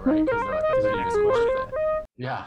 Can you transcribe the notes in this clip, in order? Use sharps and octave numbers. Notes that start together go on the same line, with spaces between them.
C4
D#4
C5
A#4
C5
D#5
D#5
C5
C5
A#4
G#4
C5
A#4
C5
C5
D#5